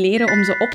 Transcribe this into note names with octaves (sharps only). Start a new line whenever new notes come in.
B6
B5 F#6 A6 C7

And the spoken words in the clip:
leren om ze op